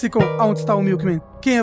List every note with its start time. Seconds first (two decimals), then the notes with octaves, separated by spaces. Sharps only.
0.20 D#3 A#4 B4 D5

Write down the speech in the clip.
ficam. Aonde está o Milkman? Quem é